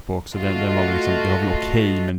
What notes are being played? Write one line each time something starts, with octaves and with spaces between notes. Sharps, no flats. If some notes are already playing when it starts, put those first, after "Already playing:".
A3 F4 F#4 D#5